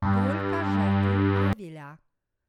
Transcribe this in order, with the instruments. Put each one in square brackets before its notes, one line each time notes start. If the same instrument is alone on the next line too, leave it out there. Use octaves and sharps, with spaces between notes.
[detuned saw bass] G2